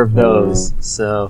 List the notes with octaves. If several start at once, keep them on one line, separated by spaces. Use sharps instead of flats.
F#2 E3 F#3